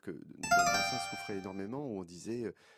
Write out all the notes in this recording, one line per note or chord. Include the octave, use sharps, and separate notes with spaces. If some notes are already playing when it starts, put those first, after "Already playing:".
A5
F5
D#6
D5
G5